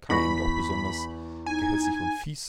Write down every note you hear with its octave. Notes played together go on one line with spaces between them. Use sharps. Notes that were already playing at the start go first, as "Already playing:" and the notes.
E2 B5 C#6 A#6
D#4 G#5